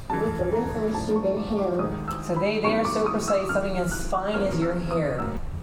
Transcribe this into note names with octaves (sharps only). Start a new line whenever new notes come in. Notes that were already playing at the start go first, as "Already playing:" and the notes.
F#2 C#3 E3 A5
A#5
A2 F3 A#3 D4 A5
C#6
D6
D6
G#2 D#3 G#3 D#6
E6
B5
G2 D#3 F#3 B3 E4 C#6
D6
D#6
E6
G2 E3 A3 F6
F#6
E2 C3 F3 A#3 C#4 F6
E6
D#6
A2 F#3 A#3 E6